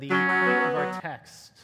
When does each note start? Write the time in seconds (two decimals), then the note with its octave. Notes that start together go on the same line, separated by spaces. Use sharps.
0.10 F#3 C#4
0.28 F#3
0.44 B3
0.60 B3
0.77 F#3